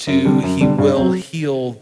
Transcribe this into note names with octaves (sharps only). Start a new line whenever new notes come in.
F#2
D3 G3
F#2
D3 G3
G2
F#3 C4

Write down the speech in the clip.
to, he will heal